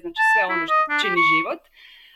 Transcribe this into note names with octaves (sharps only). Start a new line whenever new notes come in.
A5
E4
D#5
D4
G4
C#6